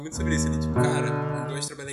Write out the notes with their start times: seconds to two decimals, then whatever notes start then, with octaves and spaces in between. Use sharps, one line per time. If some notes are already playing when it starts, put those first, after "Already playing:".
0.13 D#2
0.76 B2 D3